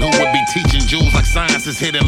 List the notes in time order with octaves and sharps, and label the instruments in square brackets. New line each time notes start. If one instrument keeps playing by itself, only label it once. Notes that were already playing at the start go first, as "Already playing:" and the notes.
[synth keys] D#5
A5
C5
E5
G#5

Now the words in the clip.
Who would be teaching jewels like science is hidden?